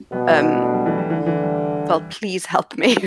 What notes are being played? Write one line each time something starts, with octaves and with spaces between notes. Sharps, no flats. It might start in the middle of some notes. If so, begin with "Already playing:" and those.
B2 G3 B3
G3 B3
B3 E4
A3 D4
G3 B3
E3 A3
G3
D3 E3
E3
G3